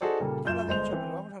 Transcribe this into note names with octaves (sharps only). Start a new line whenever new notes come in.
D#4 F#4 G#4 A4 C5 D5
A#2 C#3 G3 A#3 A4
F#2 F4 G6 E7
G1 G#3 C5 F7
E3 C4